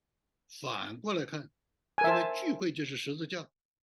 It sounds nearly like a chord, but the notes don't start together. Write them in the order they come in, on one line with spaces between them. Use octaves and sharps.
G#5 A#4 E5 C5 A5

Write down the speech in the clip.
反过来看，因为聚会就是十字架，